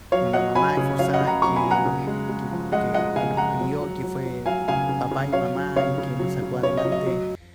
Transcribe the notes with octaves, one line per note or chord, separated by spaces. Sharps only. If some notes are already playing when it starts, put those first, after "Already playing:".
F#3 C#5 F5
F#3 D#5 F#5
F#3 G#5 B5
C#3
F#3 C#5 F5
D#5 F#5
C#3
F#5 A#5
F#3 A#5 C#6
G#5 B5
F#3
F#5 A#5
C#3
G#3
G#3
F3
G#3 D#5 F#5
F3 D#5 F#5
C#3 F5 G#5
G#3 F#5 A#5
F#3
F#3
F#3
F#3
F#3 F5 G#5
C#3 F5 G#5
C#3
C#3
F#3 C#5 F5
F#3
C#3 C#5 F5
C#3
F#3
C#3
C#3 C#5
D#5
F#3
D#5
F#3